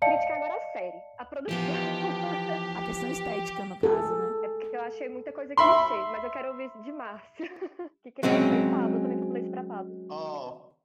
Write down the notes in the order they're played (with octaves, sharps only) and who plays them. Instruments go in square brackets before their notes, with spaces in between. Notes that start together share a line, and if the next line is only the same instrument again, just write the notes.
[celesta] D5 D#5 F5 A5 C#7
[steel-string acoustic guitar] E3 F3 B3 [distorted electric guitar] G4
[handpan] G#4 A4
[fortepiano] E5 B5 C6
[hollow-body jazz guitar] F#3 G#3 C4 C#4